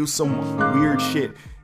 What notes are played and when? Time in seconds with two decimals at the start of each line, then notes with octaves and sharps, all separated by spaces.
0.24 A2 D#3 C#4
0.58 G#3 F5 D6 F#6
0.92 C4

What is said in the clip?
was some weird shit.